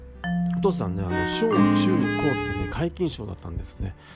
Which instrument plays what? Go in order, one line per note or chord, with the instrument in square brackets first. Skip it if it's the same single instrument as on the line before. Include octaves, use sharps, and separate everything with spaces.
[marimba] F3
[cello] D#4 F#4
[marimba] A2 D4 [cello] G#3 C4
[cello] G#4